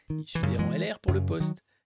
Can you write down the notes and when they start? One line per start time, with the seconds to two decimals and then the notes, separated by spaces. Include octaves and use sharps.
0.10 D#3
0.35 E3
0.43 F#2 C#3 F#3
0.59 E3 G#3
1.08 F#2 C#3
1.40 D#3 F#3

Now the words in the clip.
issue des rangs LR pour le poste.